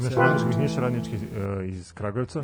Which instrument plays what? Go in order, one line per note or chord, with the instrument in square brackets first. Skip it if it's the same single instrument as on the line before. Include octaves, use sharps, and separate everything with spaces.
[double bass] E3 A3 [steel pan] F4 G4 B4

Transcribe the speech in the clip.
Imaš radnički, radnički. nisi radnički uh, iz Kragujevca?